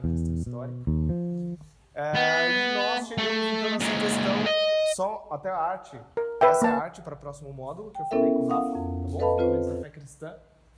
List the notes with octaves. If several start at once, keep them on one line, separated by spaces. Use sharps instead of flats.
E2
B2
D#2
F3
B3
A3
A#2 G#3
D#5
A#4
B4 E5 G5
A#3 A5
G5
B3 C#4 E4 A4 A#4 E5
F5 F#5 D#6
F2
A4 B4 D#5 F5 A5 B5
C4 F4 B4 C5